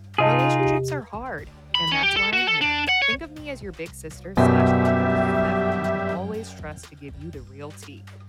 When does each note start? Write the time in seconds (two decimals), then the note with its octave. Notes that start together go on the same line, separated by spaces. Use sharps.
0.18 C3 D#4 F4 G#4 D#5 A5
0.59 G4
1.75 B5
1.92 C#4
2.03 G4
2.16 A4
2.33 F#4
2.48 A4
2.61 D4
2.89 F#5
3.02 C#5
4.37 F#2 B2 F#3 G3 G4 E5